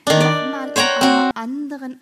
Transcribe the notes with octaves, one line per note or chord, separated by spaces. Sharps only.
D#3 D4
D5
C5 C#5 F#5 G5 A#5
C4 F#4